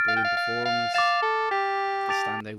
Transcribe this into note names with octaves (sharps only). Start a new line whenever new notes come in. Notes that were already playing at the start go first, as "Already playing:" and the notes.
Already playing: F6 A6 D7
F5
G5
F5
F5
F5
F5 D6 A6 E7
A4
G4
A5 D6 A6 D7 F7